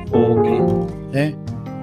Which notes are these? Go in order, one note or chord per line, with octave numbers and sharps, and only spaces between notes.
A#2 A4
A#2 G#4
F#4
F3 G4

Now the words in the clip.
Ok. ¿Eh?